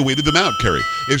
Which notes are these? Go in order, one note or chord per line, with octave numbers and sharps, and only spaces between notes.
G7
E6
E7
B6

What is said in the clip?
waited them out, Kari. If